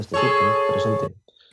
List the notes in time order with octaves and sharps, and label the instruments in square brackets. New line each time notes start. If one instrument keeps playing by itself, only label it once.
[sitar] G#4 A4 C#5